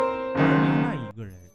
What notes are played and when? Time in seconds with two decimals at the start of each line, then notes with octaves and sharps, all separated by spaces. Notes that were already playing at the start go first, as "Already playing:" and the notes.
Already playing: C4 A#4 C5
0.35 F#1 F#2 D#3